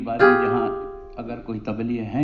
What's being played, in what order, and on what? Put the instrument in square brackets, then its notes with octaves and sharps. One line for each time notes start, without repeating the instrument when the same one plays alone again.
[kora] F4 G4 G#4